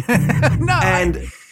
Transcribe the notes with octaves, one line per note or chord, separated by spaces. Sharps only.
F#1 A#2 D3 F#3
G2 C3 E3
B1 A2 C3
B1